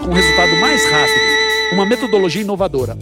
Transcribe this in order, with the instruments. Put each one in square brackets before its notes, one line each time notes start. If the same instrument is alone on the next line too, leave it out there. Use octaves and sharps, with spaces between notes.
[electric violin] A4 B6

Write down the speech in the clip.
com resultado mais rápido, uma metodologia inovadora